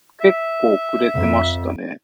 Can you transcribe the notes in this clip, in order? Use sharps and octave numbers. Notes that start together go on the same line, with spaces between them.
E5
F2